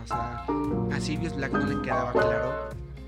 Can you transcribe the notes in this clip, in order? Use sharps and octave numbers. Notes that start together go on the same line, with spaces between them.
F5 G#5 C6 E6
D3 G4 A4 A#5 D6
A#2 F#3
G#1 G2 G#4 D#6 G6
B4 D#5 E5 G5 C6 C#6
A4 C#5 D#5 C6 D#6 F#6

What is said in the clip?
O sea, a Sirius Black no le quedaba claro